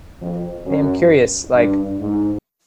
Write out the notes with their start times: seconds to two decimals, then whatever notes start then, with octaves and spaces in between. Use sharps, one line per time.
0.22 F2
0.66 F#2
1.55 G2
2.00 G#2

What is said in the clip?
Hey, I'm curious, like,